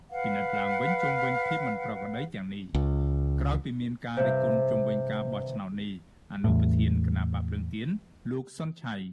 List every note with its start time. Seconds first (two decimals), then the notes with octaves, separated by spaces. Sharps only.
0.10 B4 F5 F#5
2.74 C#2
4.17 G2 C3
6.44 E2 A2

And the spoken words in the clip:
ពិនិត្យឡើងវិញជុំវិញភាពមិនប្រក្រតីទាំងនេះក្រោយពីមានការរិះគន់ជុំវិញការបោះឆ្នោតនេះអនុប្រធានគណៈបកភ្លើងទៀនលោកសុនឆៃ